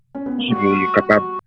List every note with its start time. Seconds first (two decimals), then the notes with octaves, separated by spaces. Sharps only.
0.15 C#4
0.26 B3
0.38 A#3
0.50 G3 F#4
1.03 F#4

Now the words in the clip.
si on est capable